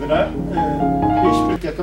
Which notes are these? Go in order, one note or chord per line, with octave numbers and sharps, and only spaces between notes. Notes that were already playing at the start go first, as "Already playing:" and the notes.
Already playing: A#5
D#2
C#3 F3
D#2 G#5
C#3 F3 F5
G#2 G#5
F5
G#5
D#3 A#3 F4 C#6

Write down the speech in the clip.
vira pêşbirkeke